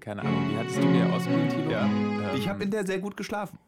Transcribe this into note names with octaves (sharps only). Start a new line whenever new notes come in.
C#3 F3 A3 C#4 F#4
C#3 F3 A3 C#4
B2 A3 C#4
G#2 G#3 B3 G#4